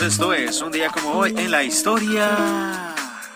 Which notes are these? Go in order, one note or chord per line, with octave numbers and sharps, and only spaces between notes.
G#2
D#4
A5
B5
A3
D#4
F#6
A3
E4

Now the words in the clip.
Esto es un día como hoy en la historia.